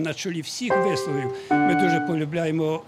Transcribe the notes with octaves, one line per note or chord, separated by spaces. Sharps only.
G4 C5
D3 F#5